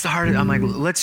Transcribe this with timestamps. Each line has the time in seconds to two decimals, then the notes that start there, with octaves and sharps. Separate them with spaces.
0.23 A#1 A#2 F3 G3